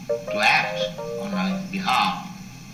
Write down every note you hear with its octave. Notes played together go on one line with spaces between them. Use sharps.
A#4 D5
C5 D#5
C5 D#5
C5 D#5
A#4 D5
C5 D#5
D5 F5